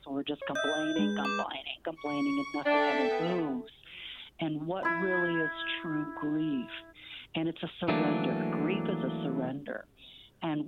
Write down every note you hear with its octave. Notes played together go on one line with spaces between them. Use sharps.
C#5
D#5 E5 G6
G#3 B4
D6
C#6
D4 A4 E5 G5
B3
E4 B5
E3 F#3 A3 A#3 D4